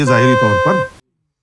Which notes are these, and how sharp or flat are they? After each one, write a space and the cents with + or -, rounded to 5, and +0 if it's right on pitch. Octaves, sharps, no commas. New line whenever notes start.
C5 -10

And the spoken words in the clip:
ہے ظاہری طور پر۔